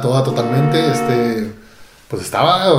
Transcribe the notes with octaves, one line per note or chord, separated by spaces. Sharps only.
A#3 D4 F#4 A4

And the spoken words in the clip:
toda totalmente. Este, pues estaba,